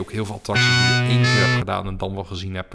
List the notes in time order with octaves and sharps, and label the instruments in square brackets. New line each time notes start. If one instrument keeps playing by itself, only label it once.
[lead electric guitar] B2 [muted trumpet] F#5
[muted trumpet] A4